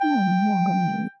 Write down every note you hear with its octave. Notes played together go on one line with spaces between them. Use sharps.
G5